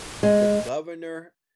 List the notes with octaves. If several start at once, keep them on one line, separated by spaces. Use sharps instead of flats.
G#3